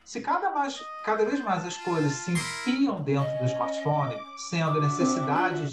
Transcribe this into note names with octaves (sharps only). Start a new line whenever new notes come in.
D#5
C5
A5
F4
E4 A#4 C6
C#4 D#5
D6
D4 F#4 E5 D6
C4
F4 F#6